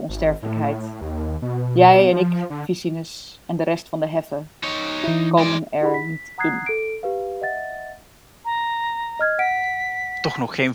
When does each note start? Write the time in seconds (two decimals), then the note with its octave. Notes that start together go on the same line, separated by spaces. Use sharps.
0.09 G#1
0.43 A2
1.01 D#2
1.42 B2
2.12 F3
2.50 D3
4.63 D#4 C#5
5.04 E3 E4
5.38 G#3 D5
5.81 E4 G4 G#4 D#5 F#5 B5
5.94 B6
6.38 F#5 A#5 D#6 F#6 G#6 C7
6.66 A4 D7
7.03 G4 B4 F5
7.41 D#5 E5 F#5 A6
8.45 A#5
9.19 D#5 F6 G#6
9.39 F#5 B6 D7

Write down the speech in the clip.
onsterfelijkheid. Jij en ik, Vicinus, en de rest van de heffen komen er niet in. Toch nog geen